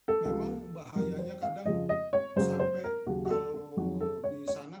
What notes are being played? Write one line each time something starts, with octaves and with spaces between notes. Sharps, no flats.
A4
C#2 C3 F3 A4
F2 C3 F#3 A#4
C5
F5
F2 C#3 F3 D#5
D#5
C#5
F#2 C#3 F#3 C5
C5
A#4
D#2 C#3 F#3 F#4
F#4
A4
A4
F2 D#3 F#3 F#4
A4
C#5
C#5